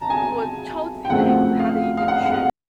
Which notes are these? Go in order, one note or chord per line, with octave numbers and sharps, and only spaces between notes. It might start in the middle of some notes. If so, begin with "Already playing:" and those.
Already playing: A5 A#5
G#5
G5
F#2 C#3 F3 A3 C4 F#5
F5
F5
F#5
F#5
F5